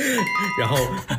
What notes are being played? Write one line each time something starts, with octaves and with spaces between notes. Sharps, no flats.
B5
C7
D#6
B5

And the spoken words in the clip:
然后